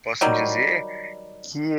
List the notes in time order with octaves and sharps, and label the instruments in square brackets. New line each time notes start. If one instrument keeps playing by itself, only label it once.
[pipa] D#3 F#3 G3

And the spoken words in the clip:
posso dizer que,